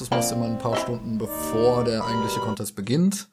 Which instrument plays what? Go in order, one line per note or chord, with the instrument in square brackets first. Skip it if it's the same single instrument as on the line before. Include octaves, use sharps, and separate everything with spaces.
[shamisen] F3 A#3 D4 [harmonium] C4
[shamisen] E4 D#5 E5
[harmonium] D#2 D#4 D5
[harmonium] B2 G3 A#4 [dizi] B5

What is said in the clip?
Das machst du immer ein paar Stunden bevor der eigentliche Contest beginnt.